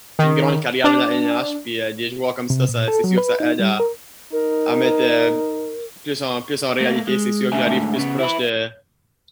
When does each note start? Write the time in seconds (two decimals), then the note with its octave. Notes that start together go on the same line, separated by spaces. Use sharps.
0.19 D#3
0.84 D4
2.50 C3
2.69 A#2
2.88 A4
3.04 F#3
3.18 B4
3.40 D#4
3.59 G3
3.80 A#4
4.33 D#4 A#4
6.80 A3 A#3
7.07 G#3
7.52 G#2 D3 A3 D4 E5 G#5
7.96 C#3 B3
8.19 E4 B4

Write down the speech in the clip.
une grande carrière de la NH. Puis euh, des joueurs comme ça, c'est sûr que ça aide à, à mettre plus, en, plus en réalité. C'est sûr que j'arrive plus proche de